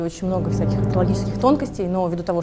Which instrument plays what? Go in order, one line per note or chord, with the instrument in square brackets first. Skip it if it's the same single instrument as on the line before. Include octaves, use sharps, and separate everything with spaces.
[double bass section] A1 G#2 B2 D3 G3 G#3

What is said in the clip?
очень много всяких астрологических тонкостей, но ввиду того,